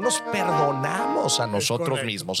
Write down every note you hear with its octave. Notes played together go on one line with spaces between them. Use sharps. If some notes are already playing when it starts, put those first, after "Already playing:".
D#4 D5
A#3 D5
A#4
D#4 G#4
A#3 G4
D#4
A#3
D#4 G#4
A#3
D#4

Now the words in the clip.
nos perdonamos a nosotros mismos.